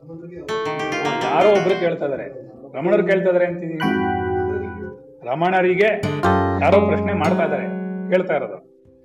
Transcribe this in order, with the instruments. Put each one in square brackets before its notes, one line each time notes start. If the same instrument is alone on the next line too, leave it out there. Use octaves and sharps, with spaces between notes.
[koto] A3
D#3
G4
F4
A#3
G3
F4
F#4
C5
[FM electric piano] F3
F2 G#2 F#4 G5 B5 F#6
[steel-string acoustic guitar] D3 G#3
[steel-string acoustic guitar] F#2 D#5 [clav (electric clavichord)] F4 G4 A4
[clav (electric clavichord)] G#3
[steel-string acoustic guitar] F#3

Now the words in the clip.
ಹಾ, ಯಾರೋ ಒಬ್ರು ಕೇಳ್ತಾ ಇದಾರೆ ರಮಣರು ಕೇಳ್ತಾ ಇದಾರೆ ಅಂತೀನಿ ನೀನು? ರಮಣರಿಗೆ ಯಾರೋ ಪ್ರಶ್ನೆ ಮಾಡ್ತಾ ಇದಾರೆ ಕೇಳ್ತಾ ಇರೋದು